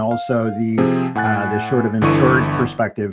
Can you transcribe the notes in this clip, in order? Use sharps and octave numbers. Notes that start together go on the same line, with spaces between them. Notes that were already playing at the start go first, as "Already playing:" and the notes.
F5
C3 F3 C4 G#4
A2 F#5 G#5 F#6 A6
G1 D3 E3 E4 C#6 D#7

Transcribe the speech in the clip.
also the uh, the sort of insured perspective,